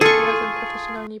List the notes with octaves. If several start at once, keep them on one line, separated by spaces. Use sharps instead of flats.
F4 G#4 A4 C#6